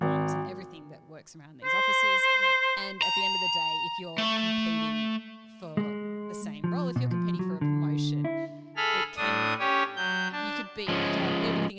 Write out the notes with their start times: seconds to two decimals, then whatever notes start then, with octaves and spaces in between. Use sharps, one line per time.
0.01 G#1
1.64 C5
3.02 A#5
4.18 A3
5.77 G#3
6.64 F3
6.96 B2
7.11 F3
7.39 F#3
7.61 D3
8.25 E4
8.76 G#4 A4 B5 F6
9.16 A2 D4 D#6
9.59 C#4 G4 C#5
9.96 F#3 G6
10.32 D4 A5
10.88 F3 G#3 C#4